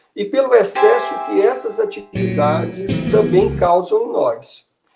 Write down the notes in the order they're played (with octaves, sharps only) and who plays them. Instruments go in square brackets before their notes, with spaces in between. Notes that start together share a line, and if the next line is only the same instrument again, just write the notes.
[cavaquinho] G4 C5 E5 G#5
[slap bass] A#2 F#3
D#3 E3 A3 C4
E3 A#3 B3
C#2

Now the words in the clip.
e pelo excesso que essas atividades também causam em nós.